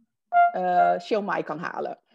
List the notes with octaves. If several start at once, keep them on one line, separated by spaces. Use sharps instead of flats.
F5
F5